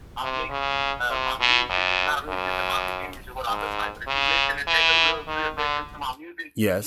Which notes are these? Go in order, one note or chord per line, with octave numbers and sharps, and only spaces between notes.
C3
C#3
C3
B2
F#2
F#2
G#2
C#3
E3
D#3
D3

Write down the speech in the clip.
I mix uh, my music. It's not really just about the image of what I look like, but if you listen and take a real good listen to my music, yes.